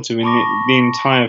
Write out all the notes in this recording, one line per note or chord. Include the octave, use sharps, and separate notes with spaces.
A5 B5 C#6 D6 A#6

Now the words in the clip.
to in the, the entire